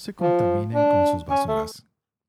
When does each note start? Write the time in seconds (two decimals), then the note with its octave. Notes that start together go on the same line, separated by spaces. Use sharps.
0.21 F3
0.75 D4
1.30 C#4
1.48 A3